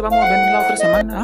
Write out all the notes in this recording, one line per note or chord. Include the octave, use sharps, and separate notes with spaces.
F5
F#5
D#5